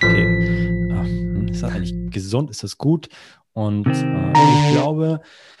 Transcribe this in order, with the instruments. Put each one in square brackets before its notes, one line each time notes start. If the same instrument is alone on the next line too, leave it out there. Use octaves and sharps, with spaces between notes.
[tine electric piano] A1 F3 B6
[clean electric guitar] C3 D#3 C4
[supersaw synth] D3 [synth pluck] A#5